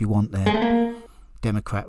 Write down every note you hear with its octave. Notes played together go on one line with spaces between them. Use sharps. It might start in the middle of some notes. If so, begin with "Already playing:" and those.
G#3
A3
A#3